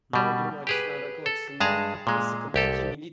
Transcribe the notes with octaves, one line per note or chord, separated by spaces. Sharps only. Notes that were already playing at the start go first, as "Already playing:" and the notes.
B2 G3
G4 G#4 B4
A4
G2 G#3 G#4 A5 A#5
A#2 G#3
C2 G4 A4